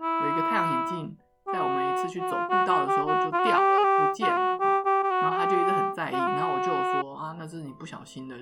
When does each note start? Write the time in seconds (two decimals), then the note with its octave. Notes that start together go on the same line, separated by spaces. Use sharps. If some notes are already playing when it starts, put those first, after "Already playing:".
0.01 E4
1.47 G4
1.54 F#4
2.19 F#4
2.31 F4
2.50 F#4
2.69 F#4
2.87 G4
3.07 F#4
3.32 F4
3.39 F#4
3.47 F4
3.58 G4
3.78 G#4
3.83 G4
4.21 F#4
4.29 F4
4.37 F#4
4.60 G4
4.85 G4
5.03 G4
5.11 F#4
5.30 F#4
5.37 G4
6.13 F#4
6.20 F4
6.27 F#4